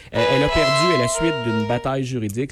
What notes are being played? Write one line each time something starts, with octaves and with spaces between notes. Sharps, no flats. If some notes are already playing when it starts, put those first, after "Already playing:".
G#4 B4
E5 C6
A#4
A#4